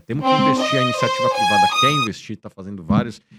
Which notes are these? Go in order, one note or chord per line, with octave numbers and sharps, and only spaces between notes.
C4
D#5
C5
G#5
D#6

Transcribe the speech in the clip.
Temos que investir, a iniciativa privada quer investir, está fazendo vários